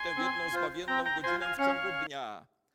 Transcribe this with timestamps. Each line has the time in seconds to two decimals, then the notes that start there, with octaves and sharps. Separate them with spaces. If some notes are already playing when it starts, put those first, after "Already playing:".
Already playing: G#5 C6
0.17 C4
0.53 F4 C5
0.88 C4 G5 A#5
1.06 G5 A#5
1.23 F4 C5 G#5 C6
1.41 F5 G#5
1.58 C#4 C#5 F5